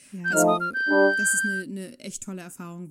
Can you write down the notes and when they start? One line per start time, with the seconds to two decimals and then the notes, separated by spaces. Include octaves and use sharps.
0.25 G6
0.33 F3 A3 D#4 F6
0.47 D#6
0.60 F6
0.74 G6
0.87 G3 D4 G4